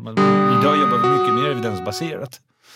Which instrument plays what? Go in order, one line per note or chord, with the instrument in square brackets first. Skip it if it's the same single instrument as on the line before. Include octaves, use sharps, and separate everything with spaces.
[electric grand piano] D3 G3 [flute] D#6
[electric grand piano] F#4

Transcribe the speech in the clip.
Men idag jobbar vi mycket mer evidensbaserat.